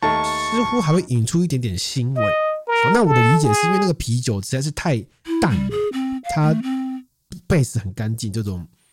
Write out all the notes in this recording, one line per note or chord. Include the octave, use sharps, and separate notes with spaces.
D#2 A3 A5 C#6
D#5
A#4
A4
G#4
E4
G3
G#4
C4
F5
A3
C4